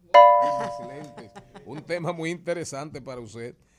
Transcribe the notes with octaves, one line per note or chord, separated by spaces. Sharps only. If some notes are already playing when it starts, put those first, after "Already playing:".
D5 F5 B5